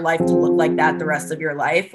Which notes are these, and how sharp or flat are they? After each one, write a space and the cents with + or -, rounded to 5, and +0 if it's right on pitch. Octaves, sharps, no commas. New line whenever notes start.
F3 +0 C4 +0 G#4 +0